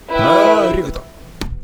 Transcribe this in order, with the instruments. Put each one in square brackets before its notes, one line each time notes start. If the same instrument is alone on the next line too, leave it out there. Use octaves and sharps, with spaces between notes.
[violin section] E4 B4 E5 G5